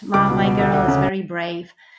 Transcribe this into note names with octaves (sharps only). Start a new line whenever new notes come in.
C#2 D6
B2
B2
D2
D2
C#3